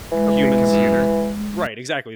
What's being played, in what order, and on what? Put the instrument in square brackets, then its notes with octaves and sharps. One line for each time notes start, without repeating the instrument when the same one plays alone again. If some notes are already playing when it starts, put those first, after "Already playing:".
[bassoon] E3 [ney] G#3